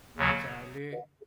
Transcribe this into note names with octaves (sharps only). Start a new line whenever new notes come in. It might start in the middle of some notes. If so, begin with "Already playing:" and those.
D#2 C#3 F#3